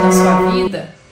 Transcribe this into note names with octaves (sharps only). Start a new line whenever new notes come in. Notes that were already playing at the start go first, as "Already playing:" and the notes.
Already playing: F#3 B4 D5 F5